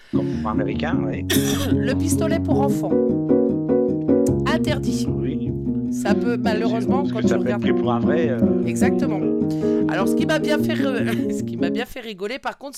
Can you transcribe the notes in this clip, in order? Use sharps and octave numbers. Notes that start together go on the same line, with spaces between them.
C#3 F3
D#2
C#3 F3
D#2
C#3 F3
F#2
C#3 G#3
F#2
C#3 G#3
F#2
C#3 G#3
F#2
C#3 G#3
D#3
A#3 C#4 F#4 B4
D#3
A#3 C#4 F#4 B4
D#3
A#3 C#4 F#4 B4
D#3
A#3 C#4 F#4 B4
C#2
B2 A#3
C#2
B2 A#3
C#2
B2 A#3
C#2
B2 A#3
B2
F#3 B3 F4
B2
F#3 B3 F4
B2
F#3 B3 F4
B2
F#3 B3 F4
A#2
F#3 B3 F4
A#2
F#3 B3 F4
A#2
F#3 B3 F4
A#2
F#3 B3 F4
D#3
A#3 D#4 G#4
D#3
A#3 D#4 G#4
D#3
A#3 D#4 G#4
D#3
A#3 D#4 G#4
A#2
G#3 C#4
A#2
G#3 C#4
A#2
G#3 C#4